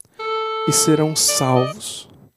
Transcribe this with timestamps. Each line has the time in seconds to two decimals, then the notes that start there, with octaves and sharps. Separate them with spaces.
0.20 A4
1.29 D5
1.56 D#5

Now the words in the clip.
e serão salvos,